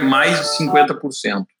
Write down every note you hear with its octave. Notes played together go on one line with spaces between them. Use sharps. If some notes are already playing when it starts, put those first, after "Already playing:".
D5
A4
F#3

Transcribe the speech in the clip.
mais de 50%.